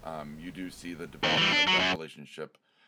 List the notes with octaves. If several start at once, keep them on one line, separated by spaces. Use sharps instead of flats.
D#2
E3 G3
D4
F#3
F#2